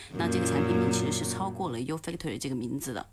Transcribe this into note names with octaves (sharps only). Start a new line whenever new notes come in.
F#2 A#2